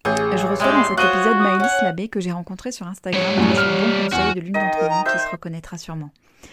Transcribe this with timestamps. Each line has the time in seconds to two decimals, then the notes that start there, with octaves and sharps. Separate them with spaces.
0.05 A1 G#4 G6
0.60 G3 G#3 E4 G4
0.74 C6
0.97 F4 F#4 C5 C#5 D#6 F#6 D#7 G7
1.39 D#6
1.60 C#4 C#5 F#5
3.14 G3 C#5
3.38 F#2 A2
3.57 F6
4.12 E2 F#4
4.54 D#3 D#5
4.77 A#4
4.89 A#5
5.06 C5 E5 G6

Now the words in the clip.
Je reçois dans cet épisode Maëlys Labbé que j'ai rencontrée sur Instagram grâce au bon conseil de l'une d'entre vous qui se reconnaîtra sûrement.